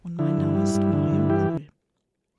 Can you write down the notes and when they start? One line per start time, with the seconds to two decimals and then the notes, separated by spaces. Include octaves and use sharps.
0.19 D3 E4
0.38 G2
0.55 G3
0.74 G2
0.93 D3
1.11 G2
1.29 E3 G4